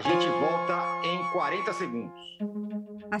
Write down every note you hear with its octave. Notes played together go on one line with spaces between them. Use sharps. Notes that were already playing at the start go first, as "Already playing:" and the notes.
F3 F4 C#5 G#5 C#6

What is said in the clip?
gente volta em 40 segundos. A